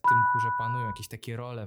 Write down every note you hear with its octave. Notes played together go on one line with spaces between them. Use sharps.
B5 F#6